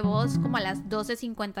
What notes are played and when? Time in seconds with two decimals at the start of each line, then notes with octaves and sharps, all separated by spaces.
0.04 F#3
0.14 C#3
0.24 C#4
0.34 E3
0.45 C#4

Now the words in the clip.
voz como a las 12.50